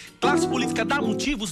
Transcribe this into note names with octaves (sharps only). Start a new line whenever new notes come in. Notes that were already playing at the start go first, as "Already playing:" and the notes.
G2 E3 B3 F#4
E4
F#4
G4
G2 E3 B3
A2 F#3 C4